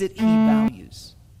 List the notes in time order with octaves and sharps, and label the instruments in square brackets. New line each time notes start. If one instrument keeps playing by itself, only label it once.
[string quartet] A3